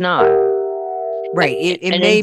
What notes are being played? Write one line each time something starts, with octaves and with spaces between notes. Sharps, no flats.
G4 A#4 E5 F#5